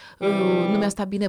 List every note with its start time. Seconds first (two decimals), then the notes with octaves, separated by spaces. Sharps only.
0.22 C3 E3 G3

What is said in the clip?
Uh, nu mi-a stat bine